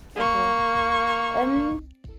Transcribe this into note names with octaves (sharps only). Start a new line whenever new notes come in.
A#3 C#6